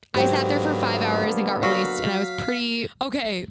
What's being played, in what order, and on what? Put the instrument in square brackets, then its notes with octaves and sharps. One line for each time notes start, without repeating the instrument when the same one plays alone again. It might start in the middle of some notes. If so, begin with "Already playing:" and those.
[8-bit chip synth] G#2 F#3 [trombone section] D3 A#3 B3 [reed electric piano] G4 C5 G5
[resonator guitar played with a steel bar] F#3 [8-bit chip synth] F5 B6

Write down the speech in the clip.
I sat there for five hours and got released, and I was pretty Okay.